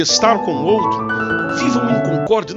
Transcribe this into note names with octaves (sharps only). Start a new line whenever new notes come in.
B3 D5
A5
G#3 G#5
B3 A5
A2
A2 A5
B5
A2 C#6
A2 D6
F#6
A2
E6
E3 F#6
E6
C#4
E6
B2 C#6
C#4
D3 E5
D3